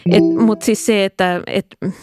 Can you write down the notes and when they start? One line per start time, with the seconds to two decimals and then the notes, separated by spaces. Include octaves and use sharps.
0.06 F3
0.12 G4
0.18 E4